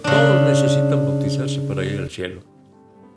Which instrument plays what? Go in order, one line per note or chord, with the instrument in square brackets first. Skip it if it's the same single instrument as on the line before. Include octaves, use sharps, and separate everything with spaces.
[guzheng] C#3 D4